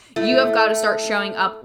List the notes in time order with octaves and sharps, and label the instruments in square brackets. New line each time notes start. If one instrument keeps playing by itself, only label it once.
[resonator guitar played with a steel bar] A3 [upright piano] E4